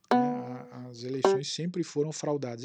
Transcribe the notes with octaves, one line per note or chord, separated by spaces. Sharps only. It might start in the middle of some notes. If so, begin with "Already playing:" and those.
B3
G3